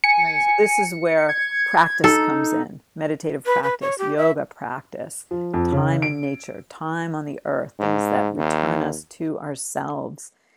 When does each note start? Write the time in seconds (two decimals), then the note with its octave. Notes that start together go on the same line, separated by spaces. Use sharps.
0.04 G#5 C#7
1.29 G#6
2.04 D#4 A4
3.46 B4
3.63 B4
3.81 C#5
3.98 G4
4.17 E5
5.31 F3
5.54 F2
5.72 C#3
6.02 D7
7.80 G#2
8.37 D#2